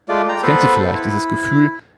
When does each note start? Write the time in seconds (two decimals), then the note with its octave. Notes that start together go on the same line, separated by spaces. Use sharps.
0.09 G#3 A3 F4 D5
0.29 G5 A#5
0.43 B3 A4 B4 C5
0.94 E4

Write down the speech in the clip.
Das kennst du vielleicht, dieses Gefühl,